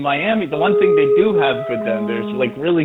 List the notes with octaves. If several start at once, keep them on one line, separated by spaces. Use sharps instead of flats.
E5
G#4
E5
G#3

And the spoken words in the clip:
Miami. The one thing they do have good then, there's like really